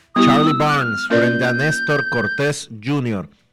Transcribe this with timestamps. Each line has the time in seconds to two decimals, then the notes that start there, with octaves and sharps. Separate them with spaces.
0.15 G3 B3 E4 G4 D#6
0.47 E6
0.69 F#6
0.78 F6
1.10 A#3 C#4 F4 A#4 D5 G6